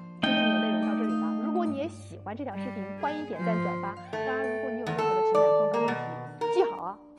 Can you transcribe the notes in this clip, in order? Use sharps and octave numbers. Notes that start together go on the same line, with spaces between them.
A3 D#4 D#5 G5
G3
G#4
F3 C5
A3
E2
A4
D5
A#3
B2
A#4